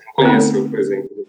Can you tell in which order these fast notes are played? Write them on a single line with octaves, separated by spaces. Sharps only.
D3 C4 B3 D#4 A3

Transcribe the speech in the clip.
que não conheço, por exemplo.